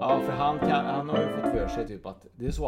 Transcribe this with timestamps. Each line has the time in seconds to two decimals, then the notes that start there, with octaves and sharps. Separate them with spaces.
0.09 G3 C4 E4 F4 A4 C5
0.62 F#3 A#3 D4 F4 F#4
1.12 A2 G#3 C4 D5 E5 F#7
1.43 C#4 D4 F4 E5